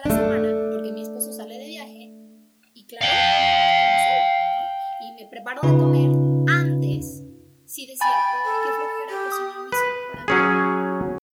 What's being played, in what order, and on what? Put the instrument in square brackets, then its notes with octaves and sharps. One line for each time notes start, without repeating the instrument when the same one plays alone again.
[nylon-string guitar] A3 D4
[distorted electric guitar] F5 G5
[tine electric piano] C#3 C#4 D#4 F4 B4
[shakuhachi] G5 [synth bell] G#5 B5 A6
[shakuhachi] A4
G4
[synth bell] D#6
[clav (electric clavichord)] B4
F#3 C#4 G#4